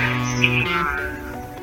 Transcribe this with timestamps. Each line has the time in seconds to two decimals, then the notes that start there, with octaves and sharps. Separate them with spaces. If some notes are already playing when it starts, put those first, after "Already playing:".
Already playing: B2
0.66 F3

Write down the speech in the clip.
Y,